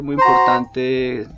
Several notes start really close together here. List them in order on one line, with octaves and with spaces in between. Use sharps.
C5 A#5 F#4